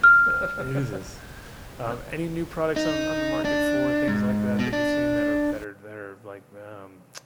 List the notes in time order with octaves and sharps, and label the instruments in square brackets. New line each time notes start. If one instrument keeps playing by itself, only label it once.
[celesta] F6
[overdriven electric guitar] D#4
D4
G#2
B2
D4